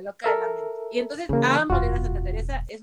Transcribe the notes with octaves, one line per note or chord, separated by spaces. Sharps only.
A4 A#4 E5
C#3 E3 A#3
E1 F#2 F4 F#4